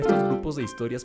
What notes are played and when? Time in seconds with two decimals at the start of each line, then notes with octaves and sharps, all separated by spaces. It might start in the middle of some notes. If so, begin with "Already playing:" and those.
0.02 A4
0.05 F4
0.09 G3
0.12 G4